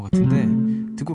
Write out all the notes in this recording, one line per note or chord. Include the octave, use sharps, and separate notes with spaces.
F#3
C3
A3